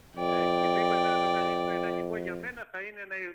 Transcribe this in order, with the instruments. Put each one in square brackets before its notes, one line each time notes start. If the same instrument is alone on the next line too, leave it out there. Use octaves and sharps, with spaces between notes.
[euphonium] F2 [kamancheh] D5 G5